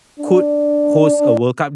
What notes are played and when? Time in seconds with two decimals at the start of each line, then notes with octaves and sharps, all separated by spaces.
0.19 D4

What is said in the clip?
could host a World Cup?